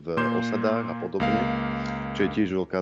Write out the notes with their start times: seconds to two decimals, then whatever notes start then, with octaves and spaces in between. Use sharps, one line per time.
0.17 A#2 A#3 C6 G6 E7
1.20 C#2 A#3 F5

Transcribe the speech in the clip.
v osadách a podobne, čo je tiež veľká